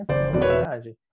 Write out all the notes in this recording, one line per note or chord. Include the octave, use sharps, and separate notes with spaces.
F#1 C5 D5
E2 B2 D5
B4 C#5
E5